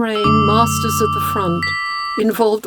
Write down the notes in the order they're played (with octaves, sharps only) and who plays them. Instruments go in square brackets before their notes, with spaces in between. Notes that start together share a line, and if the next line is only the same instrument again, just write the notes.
[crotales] E6
[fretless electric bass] F#2 D3 A3 D4 [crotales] D6
[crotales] B6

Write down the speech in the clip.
rain, masters of the front, involved